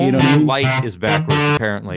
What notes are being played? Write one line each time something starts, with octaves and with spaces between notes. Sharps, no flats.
D3
C3
D#3
D3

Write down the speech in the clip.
you know I Only mean? light is backwards, apparently.